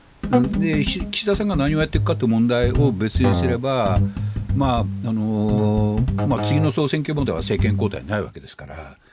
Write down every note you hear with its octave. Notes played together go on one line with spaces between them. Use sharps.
G#3
B3
G#3
G3
G#3
C4
G#3
D#3
F3
G3
D#3
G#2
G#2
B2
F2
G2
F2
G#2
G2
G#2
G#2
G2
F2
G2
B2
G#2
G#2
B2
G2
G#2
G2
G#2
G2
G2
G2